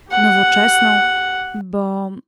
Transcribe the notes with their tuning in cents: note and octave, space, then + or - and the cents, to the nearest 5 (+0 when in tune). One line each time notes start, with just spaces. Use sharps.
G4 -25 F#5 +0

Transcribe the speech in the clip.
nowoczesną, bo